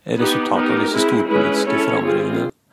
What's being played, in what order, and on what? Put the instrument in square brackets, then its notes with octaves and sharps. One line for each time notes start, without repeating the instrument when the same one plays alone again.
[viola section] B3 D#4 G4
B3 D#4 G4 A#4
G#3 C4 E4
G#3 C#4 E4 G#4 B4
C#4 E4 A4 C#5
G3 C4 F4 G#4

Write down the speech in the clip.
resultatet av disse storpolitiske forandringene.